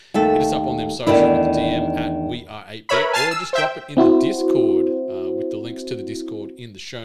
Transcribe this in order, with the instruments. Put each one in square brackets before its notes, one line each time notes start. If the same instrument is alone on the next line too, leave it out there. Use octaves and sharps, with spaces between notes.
[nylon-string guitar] D#2 A3 A4
E2 G#2 D#3 A3 D4 E4
[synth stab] A#4 B4 C#5 E5 B5
G#5 A5 F6 A6 C7 D#7
E6
C5 E5 G5
[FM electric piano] C4 E4 F#4 C5